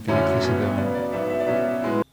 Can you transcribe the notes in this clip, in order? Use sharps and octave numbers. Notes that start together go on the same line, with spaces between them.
F#2 D3 F#3 A3 C#4
B2 A3 C#4
C#3 F#3 B3 D5
D5
G#2 F#3 B3 E5
E5
D5
B2 F#3 C#4 E5
A2 G#3 B3